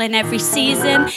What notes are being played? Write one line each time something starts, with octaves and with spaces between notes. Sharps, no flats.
A#2 D#3
A3
F3 G3 A#3 F#7
E1 F#4 B4 G6
D#2 F#4 F#6